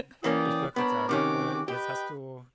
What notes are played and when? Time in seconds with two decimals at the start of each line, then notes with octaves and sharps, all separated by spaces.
0.24 E3 A#3 C#4 D5 G5 D#6
0.76 B3 D4 A#4 C#5 B5
1.09 C3 D#3 C#4 F#4 D6
1.68 G4 B4 D#5 G5